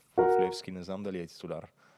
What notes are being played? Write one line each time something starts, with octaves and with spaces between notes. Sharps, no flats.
F#4 A#4